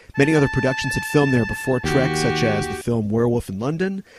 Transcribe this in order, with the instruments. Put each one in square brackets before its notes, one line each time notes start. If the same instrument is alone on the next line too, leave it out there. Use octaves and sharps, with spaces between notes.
[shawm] A5
[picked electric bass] D#2 [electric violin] F#4 G4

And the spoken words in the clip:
Many other productions had filmed there before Trek, such as the film Werewolf in London,